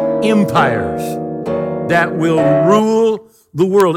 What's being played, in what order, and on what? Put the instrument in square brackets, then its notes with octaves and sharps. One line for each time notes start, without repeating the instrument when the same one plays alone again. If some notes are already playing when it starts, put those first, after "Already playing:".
Already playing: [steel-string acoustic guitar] D#3 A#3 C#4 E4
[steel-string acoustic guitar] E2 D#3 F#3 A#3 [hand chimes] D#5
[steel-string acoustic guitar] E2 D#3 F#3 A#3
[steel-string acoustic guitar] F#2 D#3 F#3 C#4 [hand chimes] E5